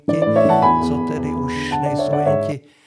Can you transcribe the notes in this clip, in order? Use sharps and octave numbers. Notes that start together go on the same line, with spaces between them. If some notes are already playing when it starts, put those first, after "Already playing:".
E3 D5
A2 D5
C#5 E5
E3 F#5 A5
E2 G#5 B5
E2
E2
E2
E2
D3
D3 F#5 A5
D3 D5
C#5 E5
D3 D5 F#5
G#2 C#5 E5